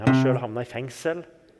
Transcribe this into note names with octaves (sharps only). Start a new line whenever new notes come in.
C3